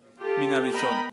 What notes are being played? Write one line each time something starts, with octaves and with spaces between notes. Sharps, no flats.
F4 G4 A4
B3 A#4 D#5 G5 A#5 B5